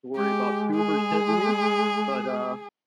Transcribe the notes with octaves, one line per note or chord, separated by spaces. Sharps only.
G#3 G4
G#4